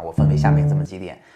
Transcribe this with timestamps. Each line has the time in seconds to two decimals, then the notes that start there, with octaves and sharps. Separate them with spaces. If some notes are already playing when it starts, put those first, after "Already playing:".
0.18 D2
0.45 D3